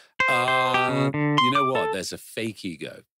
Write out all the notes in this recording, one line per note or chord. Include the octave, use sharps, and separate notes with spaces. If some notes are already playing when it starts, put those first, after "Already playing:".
C5
C5
G4
C#3
D3
C6
D6
A4